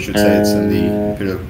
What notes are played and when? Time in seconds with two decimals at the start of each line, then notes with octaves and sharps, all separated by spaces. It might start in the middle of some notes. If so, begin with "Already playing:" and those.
0.15 G#2